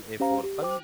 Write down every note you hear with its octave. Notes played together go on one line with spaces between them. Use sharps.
C#4 G4 C5 F5 A#5
G4
C5 G5 D6